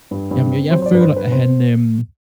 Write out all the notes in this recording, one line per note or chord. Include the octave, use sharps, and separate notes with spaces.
G2
G2
C4
F#3 C5
C5
D5
G2 B4
C5
G2 B4
B2 C5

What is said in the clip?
jamen, jeg, jeg føler, at han, øhm,